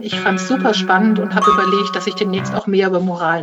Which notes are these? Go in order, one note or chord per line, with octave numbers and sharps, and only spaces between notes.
F#3
C#6 D#6
C2